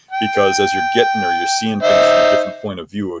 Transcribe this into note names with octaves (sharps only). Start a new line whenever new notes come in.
G5
D#4 C5 E5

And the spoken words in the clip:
Because as you're getting there, you're seeing things from a different point of view, a